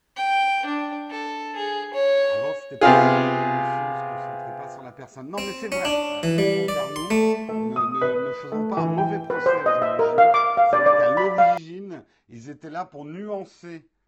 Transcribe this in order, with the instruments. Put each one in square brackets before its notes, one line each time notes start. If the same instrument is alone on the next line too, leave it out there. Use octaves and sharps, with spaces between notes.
[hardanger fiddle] G5
D4
A4
G#4
C#5
[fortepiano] C3 B3 F4 G#4
[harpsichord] C4
C#4
D4
E3
G3
D5
C6
A3
[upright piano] A3
D#6
B4
A3
E3
G5
[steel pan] B4
C5
D#5
E5
A#4
F5
D6
F5
D5
D5
B5
F5